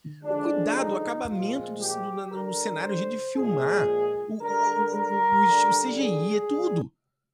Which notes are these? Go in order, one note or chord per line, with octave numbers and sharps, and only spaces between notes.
D3 F3 G#3 D4
D#4
A#2 F3 G#3 F4
G4
D3 G3 A#4
C5
A#2 F3 G#3 G#4
D3 G3 A#4
A#4
D3 G3
G#4
C3 G3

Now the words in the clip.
o cuidado, o acabamento do, do- no, no cenário, o jeito de filmar, o, o, o, o, CGI, é tudo.